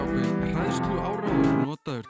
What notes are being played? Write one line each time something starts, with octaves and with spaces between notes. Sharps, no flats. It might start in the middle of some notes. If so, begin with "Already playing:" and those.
Already playing: E3 G3 B3
F2 C3 F3
C3 D#3 G#3 C#4 E4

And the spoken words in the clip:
ákveðin hræðslu áráður notaður